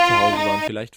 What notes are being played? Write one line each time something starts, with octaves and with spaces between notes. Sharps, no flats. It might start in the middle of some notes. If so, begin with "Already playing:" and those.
Already playing: F4
D#4